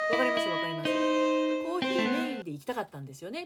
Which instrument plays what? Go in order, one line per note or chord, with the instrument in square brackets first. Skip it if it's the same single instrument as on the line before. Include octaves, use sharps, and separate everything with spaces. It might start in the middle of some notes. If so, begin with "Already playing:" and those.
Already playing: [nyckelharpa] D#5
[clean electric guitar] E4
E4
[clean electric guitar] D#4 [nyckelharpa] C5
[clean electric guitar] C4 [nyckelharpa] C5
[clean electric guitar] A3
B3